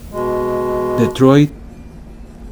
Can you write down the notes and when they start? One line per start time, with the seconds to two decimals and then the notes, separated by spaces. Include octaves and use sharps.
0.11 B2 G#3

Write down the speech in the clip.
Detroit,